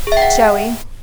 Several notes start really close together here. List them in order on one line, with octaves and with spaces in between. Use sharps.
G#4 E5 G5 F#5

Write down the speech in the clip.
Joey,